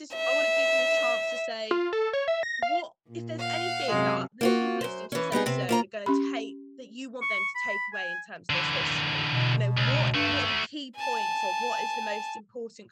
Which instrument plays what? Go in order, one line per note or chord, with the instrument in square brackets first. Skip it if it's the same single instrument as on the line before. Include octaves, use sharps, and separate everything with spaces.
[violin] E5
[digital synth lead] F4
A4
C#5
E5
A#6
F5
[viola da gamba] A#2
[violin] F5 F#5
[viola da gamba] F#2 C3 F#3 [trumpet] G#3
[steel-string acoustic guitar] A#3 F4 F#4
F#2 C5
E3 C#4
G3 B3 D#4 G#4
C3 C4
A#3 F4 A#5
[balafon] C#4 G4 B5
[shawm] C#6
B5
G#5
[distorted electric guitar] D3 E3
[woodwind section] B2
[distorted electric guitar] C#2
[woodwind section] G2 [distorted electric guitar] A3 F#4
[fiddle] G#5 A5